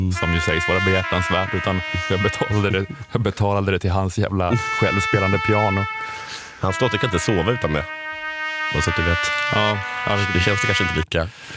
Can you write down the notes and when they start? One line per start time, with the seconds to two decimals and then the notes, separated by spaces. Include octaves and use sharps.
0.17 F4
1.03 E4
1.47 D#4
4.51 A4
6.69 E4
7.12 D#4
8.86 D4
9.73 B3